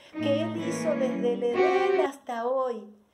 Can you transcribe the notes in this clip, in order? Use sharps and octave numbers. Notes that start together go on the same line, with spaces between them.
A2 D#4
E3 G#3 A#3 C#4
G3
C4 C#4 F#4 G4